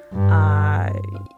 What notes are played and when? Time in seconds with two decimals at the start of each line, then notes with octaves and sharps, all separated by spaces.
0.14 G2